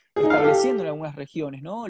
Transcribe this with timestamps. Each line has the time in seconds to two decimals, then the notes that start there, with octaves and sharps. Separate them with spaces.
0.16 G#4
0.23 D#4
0.30 F5
0.37 A4
0.44 G4